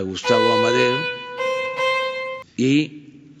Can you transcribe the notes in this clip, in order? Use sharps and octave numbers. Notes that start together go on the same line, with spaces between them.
B4
C5
C5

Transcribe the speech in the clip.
Gustavo Amadero y